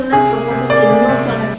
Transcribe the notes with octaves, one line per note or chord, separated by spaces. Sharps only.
C3 G#4
A#3
C3
A#3 D5
C3
C3
G3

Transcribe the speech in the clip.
unas propuestas que no son las